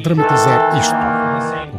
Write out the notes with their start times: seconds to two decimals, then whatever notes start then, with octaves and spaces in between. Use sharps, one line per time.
0.18 D#3 E3 A4
0.82 A#3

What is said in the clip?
dramatizar isto. O